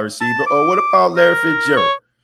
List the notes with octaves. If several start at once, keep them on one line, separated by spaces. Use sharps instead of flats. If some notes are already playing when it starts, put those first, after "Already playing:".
A5
D6
A#4
C#5